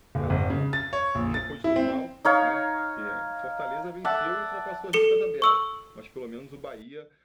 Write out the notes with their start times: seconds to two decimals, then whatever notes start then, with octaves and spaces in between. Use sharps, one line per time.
0.15 D#1
0.30 G#1
0.50 C#3
0.73 A6
0.93 C#5
1.15 A#1
1.34 A6
1.64 E4
1.76 C4
2.25 D#4 C#5 F5
4.05 D5 E5 F#5 A5
4.93 A4 C#7 G7
5.42 C#6 E6 F#7